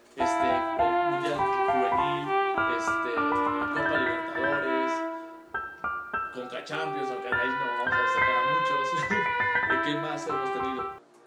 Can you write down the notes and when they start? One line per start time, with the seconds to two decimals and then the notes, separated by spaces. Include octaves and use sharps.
0.19 E4 F5 A5
0.40 F5
0.49 E5 G5
0.79 F4 F5 A5
1.33 C6
1.38 G4 G5 B5
1.68 F5 A5
1.92 B5
1.98 F4 A5 C6
2.27 G4
2.57 E4 D6 F6
2.87 D6 F6
3.17 D4 D6 F6
3.32 B5 D6
3.46 C6 E6
3.61 D6 F6
3.76 E4 A6
3.86 G6
3.94 F6 A6
4.06 G6 B6
4.35 E4 A6
4.44 G6
4.52 F6 A6
4.65 E4
5.54 E6 G6
5.84 D6 F6
6.14 E6 G6
6.73 G4
7.32 B4 F6 A6
7.87 G6
7.92 C5 F6 A6
8.18 C7
8.21 G6 B6
9.03 B6
9.11 B4 A6 C7
9.26 B6 D7
9.40 A6 C7
9.55 G6 B6
9.63 A6
9.70 E4 E6 G6
10.29 G4 C6 E6
10.59 C6 E6
10.79 E6